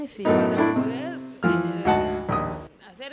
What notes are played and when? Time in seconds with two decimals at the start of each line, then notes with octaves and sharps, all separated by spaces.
0.25 F#2 A2 F#3 A3 B3 D#4
0.57 A2 D4 E4
0.76 C3
1.43 E3 F3 F6
1.85 D2 G#2 F#4 D#5 F#5 A5
2.29 A#1 D#2 D#6